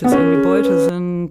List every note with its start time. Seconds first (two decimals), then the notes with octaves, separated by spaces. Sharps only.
0.04 B3
0.12 C#4 B4
0.23 A#4
0.35 G#4
0.46 A#4
0.63 B4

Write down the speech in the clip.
jetzt irgendwie Beute sind,